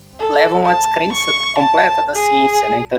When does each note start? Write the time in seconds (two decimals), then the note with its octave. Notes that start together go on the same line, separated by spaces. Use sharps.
0.19 A4
0.64 A5
1.13 C#6
1.59 A5
2.14 G#4